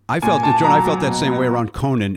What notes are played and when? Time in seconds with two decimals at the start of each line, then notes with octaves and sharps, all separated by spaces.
0.22 A#2 G#5
0.43 A#2 A5
0.64 F#3 A#5
0.85 F#3
1.06 B2
1.27 B2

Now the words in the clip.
I felt, John, I felt that same way around Conan.